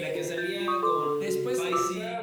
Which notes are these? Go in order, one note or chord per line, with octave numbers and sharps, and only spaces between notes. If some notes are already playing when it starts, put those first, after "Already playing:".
Already playing: C5
F4
F4 G6 A6
F4
C#6 D#6
A4 C6 D6
A4
F#4
F#4
F4 D6 E6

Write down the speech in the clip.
La que salía con Después Faisy.